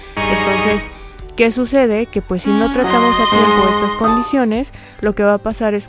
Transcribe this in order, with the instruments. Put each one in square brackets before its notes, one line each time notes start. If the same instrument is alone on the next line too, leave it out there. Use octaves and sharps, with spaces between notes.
[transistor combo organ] G2 D#4 G#4 A#5 C#6
[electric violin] C#4
[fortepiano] F#3 [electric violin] D#5 C6
[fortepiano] G#2
A5 D#6